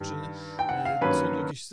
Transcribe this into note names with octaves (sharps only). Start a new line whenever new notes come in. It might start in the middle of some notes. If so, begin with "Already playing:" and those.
Already playing: G2 D#3 G3
G5
F#5
F5
G2 D#3 F#3 A#3 C#4 B4